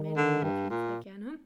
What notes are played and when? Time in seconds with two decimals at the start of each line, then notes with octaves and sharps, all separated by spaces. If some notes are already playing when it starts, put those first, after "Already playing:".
Already playing: D#3
0.17 D3
0.43 G2
0.70 A#2